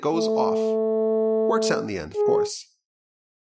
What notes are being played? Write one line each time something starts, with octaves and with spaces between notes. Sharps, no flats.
A3
G#4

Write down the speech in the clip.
goes off. Works out in the end, of course.